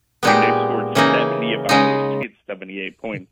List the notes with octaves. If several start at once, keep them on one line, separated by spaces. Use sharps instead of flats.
A#2 G#3 B3 D#4 G4
C#3 E3 A#3 D#4
C#3 G#3 D#4